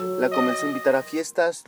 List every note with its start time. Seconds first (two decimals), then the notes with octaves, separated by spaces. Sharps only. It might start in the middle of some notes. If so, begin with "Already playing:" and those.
Already playing: F#3
0.32 D#5